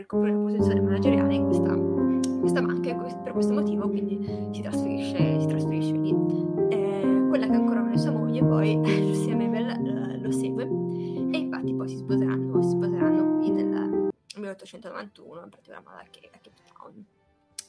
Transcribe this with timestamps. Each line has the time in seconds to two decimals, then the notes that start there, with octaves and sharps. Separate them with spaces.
0.13 G#3
0.59 G2
1.05 C#4
1.51 F3
1.97 C4
2.43 F3
2.90 F4
3.35 G#3
3.81 G3
4.27 G#2
4.73 C#4
5.19 D#3
5.65 D#4
6.11 F3
6.57 G4
7.03 C4
7.49 A#3
7.95 D#3
8.41 D#3
8.87 G3
9.33 A#3
9.79 C3
10.25 C3
10.71 F3
11.17 C4
11.63 C3
12.09 C3
12.55 F3
13.01 D#4
13.47 G3
13.93 G4